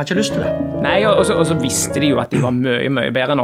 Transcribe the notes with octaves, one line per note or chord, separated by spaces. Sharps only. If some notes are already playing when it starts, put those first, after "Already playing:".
C#3 C#5
E2 D5
E3 D#5
C#3
E3 D5
E3 C5
E2 B4
E2 A#4
E3
G2
G2
E3
G2 C#5
D5